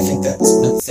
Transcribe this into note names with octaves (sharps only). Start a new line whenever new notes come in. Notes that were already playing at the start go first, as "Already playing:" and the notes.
Already playing: G2 F#3 C#4
F#3 A3 E4 A4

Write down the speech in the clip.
think that was one of the